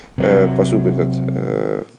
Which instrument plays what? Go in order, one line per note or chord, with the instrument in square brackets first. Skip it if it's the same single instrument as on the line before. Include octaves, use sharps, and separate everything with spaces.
[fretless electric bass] C3 F#3